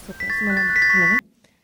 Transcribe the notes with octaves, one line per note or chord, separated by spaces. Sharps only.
G6
B6
C#6 A6
F#6
A6
F#6
B6
A6
C#6